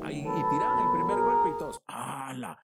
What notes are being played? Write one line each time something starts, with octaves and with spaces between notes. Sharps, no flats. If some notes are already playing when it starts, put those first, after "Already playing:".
Already playing: D#3 F#3 A3
A4 B4
B2 F#3 A#3
G#4 A#4